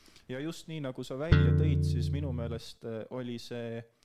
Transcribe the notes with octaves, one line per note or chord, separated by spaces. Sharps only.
F2 D3